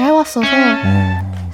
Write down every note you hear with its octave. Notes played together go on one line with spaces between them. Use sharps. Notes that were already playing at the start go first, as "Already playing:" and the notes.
Already playing: D#5
C#4 E5
A5